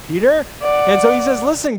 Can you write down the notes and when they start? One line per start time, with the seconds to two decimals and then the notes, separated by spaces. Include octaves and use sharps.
0.62 D5 F#5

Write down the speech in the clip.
Peter? And so he says, Listen,